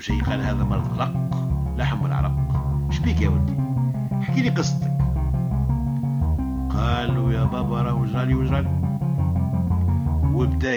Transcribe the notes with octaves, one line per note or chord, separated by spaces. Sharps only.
C2 A#3
A#3
C2 C4
C2 A#3
A#2 G3
D#3
C2 F3
C3
C3
C3
C#2
C#3
C#3
C#3
C#2
C3
C#2
C#2
D#2 F3
D#2
G#3
C#3 G3
C#3
C#4
C3 C4
C3 A#3
C3 G#3
C3 G3
C#3 F3
C#3
C#3
C#3
C2 F3
C3 D#3
C3 F3
C2 G#3
C#3 A#3
C#3
C#3
D#2
C2 C4
C2
C2
C2
C3 A#3
C#2
F3
C#2 G3
C#2
C3
C3
C3
C#2
F2 D#3
C#3 F3
C#3 G3
C#3 F3
F2 D#3
C3 G3
F2 G3
A#3
F2 G#3
C#3 A#3
D#2
C#3 C#4
D#2
C4